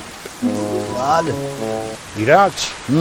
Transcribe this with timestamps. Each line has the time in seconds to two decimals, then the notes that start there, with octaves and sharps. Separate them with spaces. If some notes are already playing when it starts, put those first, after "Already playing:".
0.41 G#2 B3
0.56 E4
0.71 F#4
0.86 E4
1.29 C#3
1.59 A2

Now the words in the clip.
بله. ایرج